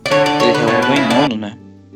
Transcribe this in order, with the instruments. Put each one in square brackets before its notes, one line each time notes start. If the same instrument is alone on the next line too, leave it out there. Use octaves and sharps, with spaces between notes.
[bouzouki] D5
[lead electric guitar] D3 [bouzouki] C#5
[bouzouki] D5
C#5
B4
[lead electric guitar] B2 [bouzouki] C#5
[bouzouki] B4
[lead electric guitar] C#3 [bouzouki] E4
[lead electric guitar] B2 [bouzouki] D4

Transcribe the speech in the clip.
Ele relargou em nono, né?